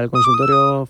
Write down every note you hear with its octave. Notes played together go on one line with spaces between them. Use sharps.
D#6
D6
D#6
E6
D#6